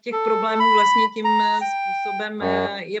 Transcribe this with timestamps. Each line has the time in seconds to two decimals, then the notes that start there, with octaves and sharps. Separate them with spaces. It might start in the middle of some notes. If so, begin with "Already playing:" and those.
0.12 A4
0.60 B5
1.25 A#5
1.61 G5
2.40 F#2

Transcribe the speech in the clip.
těch problémů vlastně tím způsobem je